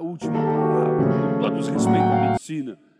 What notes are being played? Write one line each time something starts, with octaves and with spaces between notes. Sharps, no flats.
D#3 G3 A#3
A4
G4
F#4
B4
C#3 F3 A3 C#4
A2 F#3 A#3 D5
F#5
G5
F5